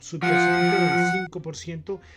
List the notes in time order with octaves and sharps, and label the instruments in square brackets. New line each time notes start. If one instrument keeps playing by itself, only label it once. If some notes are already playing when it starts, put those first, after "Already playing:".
[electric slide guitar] F3 [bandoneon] F#5